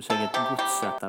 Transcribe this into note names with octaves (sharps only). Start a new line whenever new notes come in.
C3 A4
C3 G4
G3 G4
C3